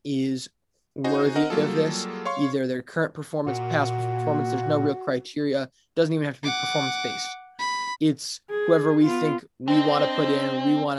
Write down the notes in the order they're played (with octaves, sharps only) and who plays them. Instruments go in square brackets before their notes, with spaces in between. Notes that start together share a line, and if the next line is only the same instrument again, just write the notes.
[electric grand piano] D#4 F#4 C5 D#5 G#5
C4 A#4 D#5 F#5
F#3 G3 A#3 F4 G#4 A4
C#5 F5 C6 C#6
[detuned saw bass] A#2 [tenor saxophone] F#4
[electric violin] F#5 D6
B5
[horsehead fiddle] G#4
B3 F4
[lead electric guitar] C4 [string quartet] D4 C5 D#5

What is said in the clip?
is worthy of this, either their current performance, past performance. There's no real criteria. Doesn't even have to be performance based. It's whoever we think we want to put in, we want